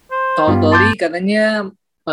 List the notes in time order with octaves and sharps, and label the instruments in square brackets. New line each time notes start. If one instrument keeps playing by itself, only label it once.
[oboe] C5
[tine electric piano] G2 B3 [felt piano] G3 F4
[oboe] A5 [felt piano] C6 D6 G6